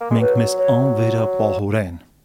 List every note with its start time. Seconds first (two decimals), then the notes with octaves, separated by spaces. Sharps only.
0.01 A#3
0.10 G#3 A#4
0.20 F#3 B4
0.57 C#5